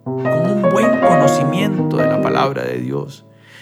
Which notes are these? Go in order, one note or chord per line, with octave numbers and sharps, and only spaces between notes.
C3
C3 D#5
F4 D#5
G#3 C#5
C#5
C4 D#5
D#5
F3 C#5 F5
D#5
D#3 C#5 F5
D#3
D#3
D#3
C4 D#5
G3